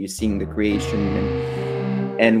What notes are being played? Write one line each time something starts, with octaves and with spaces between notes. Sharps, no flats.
D#2
C3 C4 F#4 A#4
G3 G4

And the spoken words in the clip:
you're seeing the creation and and